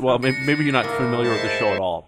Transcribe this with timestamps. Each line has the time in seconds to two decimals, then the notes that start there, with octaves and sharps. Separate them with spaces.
0.23 D4 A#6 C#7
0.83 A2 A#3
1.24 G#3 C5 E5 A5